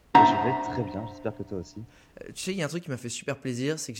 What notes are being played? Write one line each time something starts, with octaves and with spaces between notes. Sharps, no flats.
D4 C5 E5 F#5 A#5